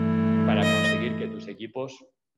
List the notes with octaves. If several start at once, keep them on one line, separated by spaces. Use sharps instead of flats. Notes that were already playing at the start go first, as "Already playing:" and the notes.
Already playing: G2 E3 A3
D#5